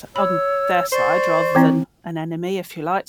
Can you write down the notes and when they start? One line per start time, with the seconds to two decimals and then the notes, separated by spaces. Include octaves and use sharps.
0.16 C#5 B5 E6
0.92 C5 D5 C#6
1.55 E3 C4 E4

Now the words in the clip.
on their side rather than an enemy, if you like.